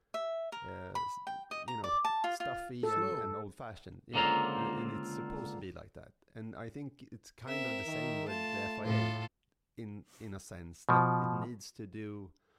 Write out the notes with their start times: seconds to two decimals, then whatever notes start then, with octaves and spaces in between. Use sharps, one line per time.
0.14 E5
0.52 A#4
0.95 B5
1.27 G5
1.51 D#5
1.68 A#5
1.84 D5
2.05 A5
2.24 F4
2.40 F4
2.83 A4
4.14 C#2 D3 A#3 C4 F4 A#5
7.45 C4 A#4 E5
7.86 D#3
8.28 A3 F4 A5
8.83 A2 F4 A4
10.89 B2 F3